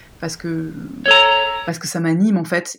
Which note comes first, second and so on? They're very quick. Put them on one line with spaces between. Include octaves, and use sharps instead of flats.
C#5 A4 A#5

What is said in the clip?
parce que parce que ça m'anime en fait.